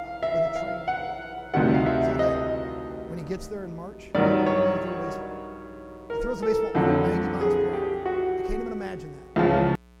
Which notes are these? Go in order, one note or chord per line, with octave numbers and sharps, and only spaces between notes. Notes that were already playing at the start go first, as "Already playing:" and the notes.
Already playing: F5
E5
F5
F#5
D2 C3 D#3 G3 F#5
F5
E5
D#5
G2 D#3 F#3 D5
C#5
A#4
A4
F2 D3 F#3
G#4
G4
F#4
C#2 C#3 F3